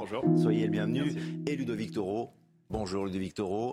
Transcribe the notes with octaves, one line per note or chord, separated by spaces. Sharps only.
E3 B3 D#4 F4